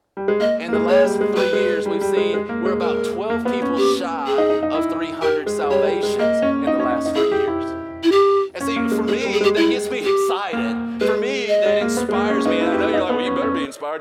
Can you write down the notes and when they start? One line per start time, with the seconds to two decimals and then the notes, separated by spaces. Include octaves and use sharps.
0.17 G3
0.28 G#3
0.40 A#3 D#5
0.68 A#3
0.73 G#3
0.89 G#3 C#5
1.04 G3
1.21 G#3
1.36 G3 B4
1.53 G#3
1.86 G3
2.01 G3
2.17 G#3
2.34 G#3
2.49 A#3
2.65 G#3
2.81 A#4
3.30 A#3
3.45 B3
3.62 C#4
3.77 G4
4.27 G#4
4.38 D#4
4.50 D#4
4.63 D#4
4.75 E4
5.22 G4 A#4
5.46 G#3
5.64 G#3
5.71 G3 C#5
5.86 G3
6.03 G#3
6.19 A#3 D#5
6.42 C#4
6.67 D#4
6.80 C#4
6.91 D#4
7.06 D#4
7.15 E4 G#4
7.32 G4
7.48 E4
8.04 E4
8.12 G4
8.61 C#4
8.76 A#3
8.91 G#3
9.08 G#3 G#4
9.20 A#4
9.25 G3
9.33 G#4
9.41 G#3 G4
9.57 E4
10.04 G4
10.53 A#3
11.01 G#3 B4
11.49 D#5
11.66 G#3
11.81 A#3
11.97 B3
12.09 G#3
12.13 A#3
12.30 C#4
12.45 D#4 B4
12.61 E4
12.72 G4
12.78 E4
12.94 D#4
13.09 B3
13.26 C#4
13.42 C#4